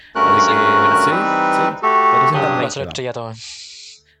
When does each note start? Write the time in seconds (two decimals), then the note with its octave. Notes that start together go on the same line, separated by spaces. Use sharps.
0.15 G2 A3 C#4 F#4 A#4 F#6
1.10 E3 G3 C4 D#4 B4
1.83 A3 F#4 G4 A4
2.34 G2 C#3 F#3 D4 G4 D#6